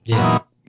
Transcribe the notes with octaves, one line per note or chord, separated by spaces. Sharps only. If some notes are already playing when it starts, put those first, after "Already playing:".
A#2 E3 F#3 B3 D#4